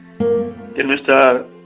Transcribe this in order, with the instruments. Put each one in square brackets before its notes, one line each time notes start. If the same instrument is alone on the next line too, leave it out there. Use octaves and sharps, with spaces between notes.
[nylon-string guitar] A#3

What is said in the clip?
Que en nuestra